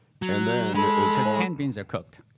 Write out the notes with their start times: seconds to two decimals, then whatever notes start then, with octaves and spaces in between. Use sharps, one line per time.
0.22 F#3
0.75 G#3 A4 B5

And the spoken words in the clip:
And then as far because canned beans are cooked.